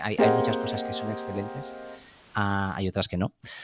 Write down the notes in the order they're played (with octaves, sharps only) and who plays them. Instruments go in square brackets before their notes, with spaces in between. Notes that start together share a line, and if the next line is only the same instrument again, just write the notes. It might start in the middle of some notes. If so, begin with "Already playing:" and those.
[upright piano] A#3 C4 G4 G#4 D#5 F#5